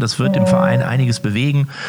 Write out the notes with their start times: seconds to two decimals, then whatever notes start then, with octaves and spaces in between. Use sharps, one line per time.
0.23 G3
0.32 F#3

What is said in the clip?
Das wird im Verein einiges bewegen.